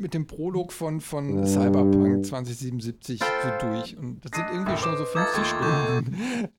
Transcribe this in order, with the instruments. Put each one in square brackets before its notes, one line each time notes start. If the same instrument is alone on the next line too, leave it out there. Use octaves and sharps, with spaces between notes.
[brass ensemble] G2
[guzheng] F4 A4 C5 G5 B5
[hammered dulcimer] G#3 D4 [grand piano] A#6 C7 D#7
[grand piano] F#1 A2 [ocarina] E5
[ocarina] B4 [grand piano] C5 D6 E7
[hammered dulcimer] F3 A3 D#4 [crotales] D6 G#6 A6
[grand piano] D#2 A3 [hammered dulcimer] C#5 C6
[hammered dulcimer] B2 F#3 C4 [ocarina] A4 [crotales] C#6 D6 G6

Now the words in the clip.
mit dem Prolog von, von Cyberpunk 2077 so durch. Und das sind irgendwie schon so 50 Stunden.